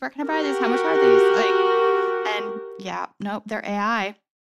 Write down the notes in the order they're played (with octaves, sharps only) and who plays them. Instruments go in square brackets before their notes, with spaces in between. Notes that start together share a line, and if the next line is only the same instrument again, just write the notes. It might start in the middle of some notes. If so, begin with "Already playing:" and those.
[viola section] F#4 G4 A#4